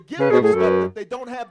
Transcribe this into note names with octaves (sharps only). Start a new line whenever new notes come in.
C#3 B4
B2 G#4
A2 G#4
F#2 A4
B4